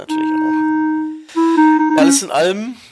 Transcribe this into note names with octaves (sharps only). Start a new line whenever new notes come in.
D#4
E4
D#4
D#4
D#4
C#4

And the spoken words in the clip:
natürlich auch. Ja, alles in allem,